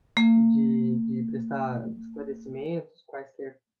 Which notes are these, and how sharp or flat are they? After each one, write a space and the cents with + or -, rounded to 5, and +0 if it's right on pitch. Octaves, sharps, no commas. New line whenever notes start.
A#3 -45